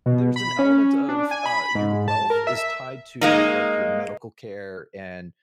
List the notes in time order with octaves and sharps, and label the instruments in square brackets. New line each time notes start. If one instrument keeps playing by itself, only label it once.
[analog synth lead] B2
B5
C#4
D4
G#5
B5
G#2
A5
A#4
E5
[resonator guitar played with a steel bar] G#3 A#3 D#4